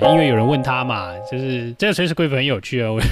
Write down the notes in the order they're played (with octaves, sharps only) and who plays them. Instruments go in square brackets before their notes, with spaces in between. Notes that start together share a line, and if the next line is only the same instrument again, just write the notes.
[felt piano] C5 C#5 D#5 G5 G#5